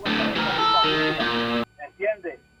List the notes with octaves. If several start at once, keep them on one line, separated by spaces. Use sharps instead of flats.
D2 A2
E3 A#4
A4
D#3
A#2